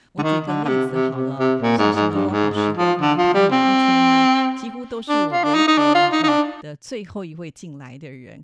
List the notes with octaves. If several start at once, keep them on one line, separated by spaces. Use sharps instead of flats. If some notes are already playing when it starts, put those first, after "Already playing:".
D3
D#3
D3
D3
C3
C3
C3
C3
A#2
G#2
G#2
G2
G#2
G#2
F3
D3
F3
G3
C4
D4
F4
D4
D#4
D#4
D4
F4
D#4
D#4
D4